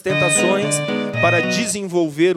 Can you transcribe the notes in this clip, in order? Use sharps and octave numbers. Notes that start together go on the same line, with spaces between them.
D3 D#5
G#3 B3 D#4
D3 D5
G#3 B3 D#4
A#2 D#5
F#3 B3